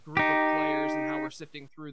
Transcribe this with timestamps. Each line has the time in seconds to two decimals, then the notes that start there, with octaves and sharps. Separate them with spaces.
0.17 D#4 G4